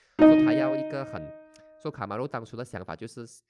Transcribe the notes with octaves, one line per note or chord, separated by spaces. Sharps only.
D#4 D#5